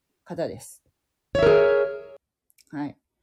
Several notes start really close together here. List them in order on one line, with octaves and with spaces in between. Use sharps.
C#5 E5 A#4 G#4